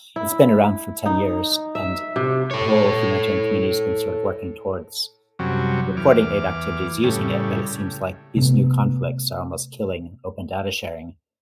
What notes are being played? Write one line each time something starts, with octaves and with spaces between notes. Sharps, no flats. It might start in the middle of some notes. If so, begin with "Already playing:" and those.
E4
D#4
E5
C3
A4 C#5
F#2 C3 F#3 G3 C#4
E2 D6 F6
A2 C#3 G3
C3 A3 B3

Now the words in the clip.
it's been around for 10 years. And the whole humanitarian community has been sort of working towards reporting aid activities using it. But it seems like these new conflicts are almost killing open data sharing.